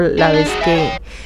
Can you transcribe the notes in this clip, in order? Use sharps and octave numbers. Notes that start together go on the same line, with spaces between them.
D4
D4
G#3 F#4
E5 G#5
C#5 G5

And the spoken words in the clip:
la vez que